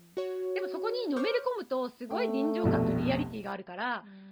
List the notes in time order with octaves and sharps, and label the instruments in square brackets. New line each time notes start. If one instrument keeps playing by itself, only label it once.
[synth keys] F#4 C#5
C5 C#5 C#6 D6 F6 G6
[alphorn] A3 [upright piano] G5
[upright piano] F1 A#1 B2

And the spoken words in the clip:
でもそこにのめり込むと、すごい臨場感とリアリティがあるから、